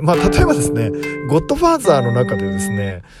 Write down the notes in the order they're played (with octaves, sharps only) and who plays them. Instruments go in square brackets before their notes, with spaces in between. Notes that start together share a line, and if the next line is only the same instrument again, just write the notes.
[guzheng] D3 F3 G4
C5
[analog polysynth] G3 A#6